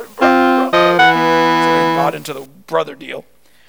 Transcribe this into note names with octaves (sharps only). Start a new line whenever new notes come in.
C4 F4
F3 D#5
E3 F#5
B3